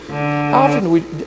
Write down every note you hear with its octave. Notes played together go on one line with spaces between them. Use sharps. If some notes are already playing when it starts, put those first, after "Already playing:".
D3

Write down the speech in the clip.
How often do we,